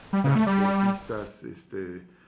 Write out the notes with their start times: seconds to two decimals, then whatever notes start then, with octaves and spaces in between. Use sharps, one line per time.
0.13 G3
0.24 C#3
0.35 A3
0.47 G3